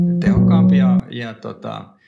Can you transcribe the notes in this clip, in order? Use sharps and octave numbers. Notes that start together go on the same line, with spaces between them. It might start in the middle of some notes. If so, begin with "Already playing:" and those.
Already playing: F3
G3
A#2 F#3